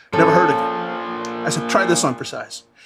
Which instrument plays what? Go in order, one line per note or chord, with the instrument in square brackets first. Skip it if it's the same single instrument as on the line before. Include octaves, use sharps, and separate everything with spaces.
[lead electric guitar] A#2 F3 [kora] C#4 A4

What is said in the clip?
Never heard of you. I said, Try this on Precise.